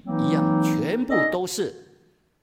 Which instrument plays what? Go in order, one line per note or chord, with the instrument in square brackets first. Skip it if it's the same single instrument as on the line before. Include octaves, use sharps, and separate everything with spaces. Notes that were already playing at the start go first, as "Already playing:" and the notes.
[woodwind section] E3 F#3 A#3 C4 D#4
C#4 D#4 A4 D5 D#5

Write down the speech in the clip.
一样，全部都是